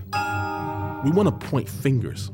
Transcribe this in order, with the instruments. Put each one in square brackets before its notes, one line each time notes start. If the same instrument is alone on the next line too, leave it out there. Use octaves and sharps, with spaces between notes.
[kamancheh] D#4 G4 [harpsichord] G#5 [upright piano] D#6 F6 E7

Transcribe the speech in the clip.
We want to point fingers